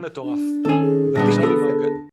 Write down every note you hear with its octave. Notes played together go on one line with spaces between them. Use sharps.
D4
D#3 C4 C#4 A4 G#5
G#4
A#2 D3 G3 B3 A5 A#6
B3 A4